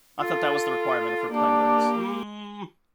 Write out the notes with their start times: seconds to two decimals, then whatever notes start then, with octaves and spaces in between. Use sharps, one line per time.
0.20 F4 A4
1.32 A#3 D4 G4